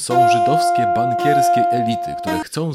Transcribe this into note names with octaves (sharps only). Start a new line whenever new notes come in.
F4
F4
D#4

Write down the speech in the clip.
są żydowskie bankierskie elity, które chcą